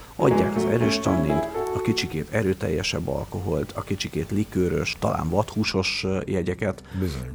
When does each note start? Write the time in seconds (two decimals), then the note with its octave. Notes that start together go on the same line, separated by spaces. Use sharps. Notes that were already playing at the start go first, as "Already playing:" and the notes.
0.20 F#3
0.31 E3 G#3
0.56 F#3 A3
0.81 A3 C#4
1.06 C#4 E4
1.30 E4 G#4
1.55 F#4 A4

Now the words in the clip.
Adják az erős tannint, a kicsikét erőteljesebb alkoholt, a kicsikét likőrös, talán vadhúsos jegyeket, Bizony.